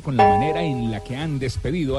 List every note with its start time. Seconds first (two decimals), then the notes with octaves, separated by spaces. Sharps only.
0.19 G#4 D#5 G5 B5